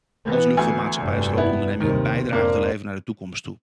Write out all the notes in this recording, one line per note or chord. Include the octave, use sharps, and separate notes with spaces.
E3 B3
D2 G#5
F1 G2
B3 E4
D#2 C3 D#3
F2 A#3 D4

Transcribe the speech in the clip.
als luchtvaartmaatschappij, als grote onderneming, een bijdrage te leveren naar de toekomst toe.